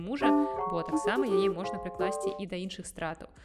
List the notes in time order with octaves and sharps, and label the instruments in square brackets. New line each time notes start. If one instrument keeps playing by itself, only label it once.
[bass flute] D4 [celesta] G4 C5 E5 A5 D6
[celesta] G#4 C#5 F#5 A#5 C#6
[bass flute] D#4 [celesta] C#5 F5 A5 C#6
[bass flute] G#4
G4
[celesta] E4 A4 C#5 [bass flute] G4
[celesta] G#4 C5 F5 G#5 C6
[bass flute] F#4 [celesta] A4 D5 G5 C6
[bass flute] G4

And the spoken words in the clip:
мужа, бо таксама яе можна прыкласці і да іншых стратаў,